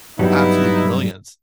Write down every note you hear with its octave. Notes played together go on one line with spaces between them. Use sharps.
G2 F#3 G3 B3 D#4 E4